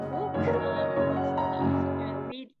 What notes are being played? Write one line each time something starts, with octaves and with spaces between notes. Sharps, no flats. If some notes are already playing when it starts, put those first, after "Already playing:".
Already playing: F#1 F#2 C#3 D#5 F#5
F#5
F#1 F#2 D#3 C#5
A#4
C#5
D#5
F#1 F#2 C#3 C#5
F#5
A#5
F#1 F#2 C#3